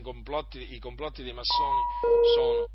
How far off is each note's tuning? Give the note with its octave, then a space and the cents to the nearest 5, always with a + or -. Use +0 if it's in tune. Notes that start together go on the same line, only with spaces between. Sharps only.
B5 -35
A#4 +20